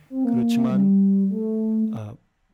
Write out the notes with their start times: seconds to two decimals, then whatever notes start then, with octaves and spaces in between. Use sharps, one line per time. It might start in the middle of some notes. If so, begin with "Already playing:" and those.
0.10 C4
0.25 A#3
0.70 G3
1.30 A3